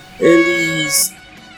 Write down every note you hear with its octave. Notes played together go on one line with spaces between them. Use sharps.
C#5